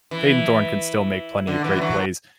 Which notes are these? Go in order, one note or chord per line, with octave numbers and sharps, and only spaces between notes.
E3
D3
E3
F#3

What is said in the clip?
Payton Thorne can still make plenty of great plays.